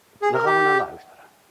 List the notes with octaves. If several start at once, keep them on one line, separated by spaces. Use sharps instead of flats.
G#4
A#4
G4